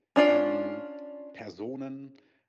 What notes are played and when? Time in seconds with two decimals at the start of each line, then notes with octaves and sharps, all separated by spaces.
0.16 C#4 D4 F4 D5